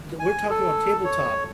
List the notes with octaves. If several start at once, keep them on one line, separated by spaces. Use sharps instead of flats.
G#5
A4
C#5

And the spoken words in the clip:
We're talking about tabletop.